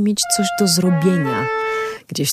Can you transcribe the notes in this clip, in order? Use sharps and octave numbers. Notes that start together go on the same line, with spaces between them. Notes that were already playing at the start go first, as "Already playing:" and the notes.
F5
C#4
A4